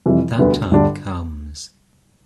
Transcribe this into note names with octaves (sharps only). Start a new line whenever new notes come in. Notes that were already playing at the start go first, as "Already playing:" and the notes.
F2 C3 E3 G3
E1 D2 D3 G3 B3
G1 G2 D3 G3 D4